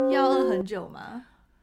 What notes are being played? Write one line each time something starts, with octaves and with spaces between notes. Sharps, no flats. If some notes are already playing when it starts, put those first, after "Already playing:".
Already playing: C#4 C5
F#4
F#4